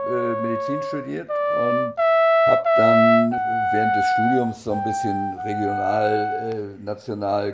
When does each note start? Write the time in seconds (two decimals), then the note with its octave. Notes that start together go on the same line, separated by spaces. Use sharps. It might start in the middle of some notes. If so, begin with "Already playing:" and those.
Already playing: C#5
1.30 D5
1.98 E5
2.66 E5
3.34 F#5
4.71 G5
5.38 F#5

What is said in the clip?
äh, Medizin studiert und habe dann während des Studiums so ein bisschen regional, äh, national